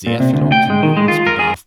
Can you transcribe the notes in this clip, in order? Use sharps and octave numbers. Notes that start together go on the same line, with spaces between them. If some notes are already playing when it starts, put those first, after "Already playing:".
A#2
C3
D2
G5
G#3
D#3
G#3
F4
A#4
G#4